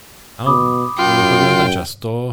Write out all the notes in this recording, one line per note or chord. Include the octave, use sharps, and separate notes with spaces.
B2 B5 D6 D#6
F#2 F4 G5 C6